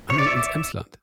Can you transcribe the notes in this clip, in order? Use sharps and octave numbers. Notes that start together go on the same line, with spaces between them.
C#5
D5
E5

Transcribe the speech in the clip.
An ja. ins Emsland.